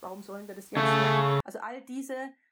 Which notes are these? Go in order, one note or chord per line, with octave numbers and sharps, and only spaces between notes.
C#3 A3